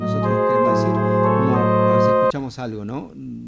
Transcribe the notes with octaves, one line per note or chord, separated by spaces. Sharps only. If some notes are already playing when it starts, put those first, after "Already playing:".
Already playing: A2 F#3 D#5
G#4 C5
A2 F#3 E4 G#4
G#4 C5
A4 C#5
C5 D#5